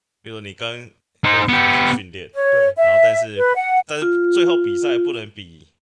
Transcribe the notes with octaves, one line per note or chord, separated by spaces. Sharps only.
D#4 C5
B3 G4
C#5
E5
B4
F#5
F4